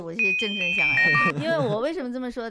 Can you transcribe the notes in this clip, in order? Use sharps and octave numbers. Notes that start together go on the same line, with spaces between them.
D#7
G7
E7
D7
A#6
D6